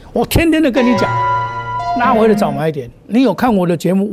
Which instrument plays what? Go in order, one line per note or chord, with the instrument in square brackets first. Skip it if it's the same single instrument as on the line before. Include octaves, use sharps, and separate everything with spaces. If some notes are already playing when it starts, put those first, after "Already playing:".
[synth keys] F#4 C#5 C7 [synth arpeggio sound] G5 A#5 [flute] B5
[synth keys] A#2 F6
F5
[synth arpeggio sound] G#3 A#3 C5